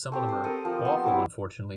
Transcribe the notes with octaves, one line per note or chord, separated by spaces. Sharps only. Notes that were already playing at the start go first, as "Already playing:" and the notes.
A3 C4 G4
C5
A4 A#4 D#6
F3
B3 C6
F#3 G3 C4 E4